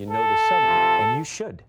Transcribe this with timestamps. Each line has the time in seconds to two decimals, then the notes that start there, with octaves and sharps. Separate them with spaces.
0.09 A4
0.62 C3 F3